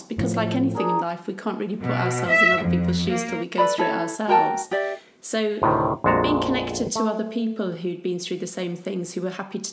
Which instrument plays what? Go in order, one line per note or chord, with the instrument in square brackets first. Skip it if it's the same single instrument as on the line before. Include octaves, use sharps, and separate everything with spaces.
[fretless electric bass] A2 F3
[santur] D4 G#4 A#4
[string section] B2
E5
F2
A#3
[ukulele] A4 B4 D5 B5
E4 A4 C#5
F#4 A#4 G5 A5
G4 D5 E5
[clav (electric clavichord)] D2 A2 C3 D#3
A#1 F2 G#3 F#4 A5 A#5
A3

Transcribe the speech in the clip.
Because like anything in life we can't really put ourselves in other people's shoes till we go through it ourselves. So being connected to other people who'd been through the same things who were happy to